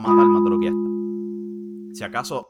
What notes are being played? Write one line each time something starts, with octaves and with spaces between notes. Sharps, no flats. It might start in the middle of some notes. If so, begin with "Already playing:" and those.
G#3 F4 B5 D#6